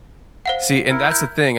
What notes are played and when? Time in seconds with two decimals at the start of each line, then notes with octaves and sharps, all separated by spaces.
0.46 C5 F5 F#5
0.90 E4 A#4
1.11 G6